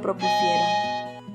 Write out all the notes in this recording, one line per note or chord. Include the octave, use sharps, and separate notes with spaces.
D#5 G#5